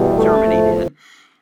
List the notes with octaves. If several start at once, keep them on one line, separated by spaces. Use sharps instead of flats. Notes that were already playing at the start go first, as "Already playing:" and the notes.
Already playing: E2 B2 G3
A3
A2 F3